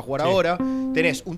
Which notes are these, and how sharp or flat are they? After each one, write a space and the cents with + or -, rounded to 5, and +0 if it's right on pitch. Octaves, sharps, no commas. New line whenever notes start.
C4 +5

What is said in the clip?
a jugar Sí. ahora. Tenés un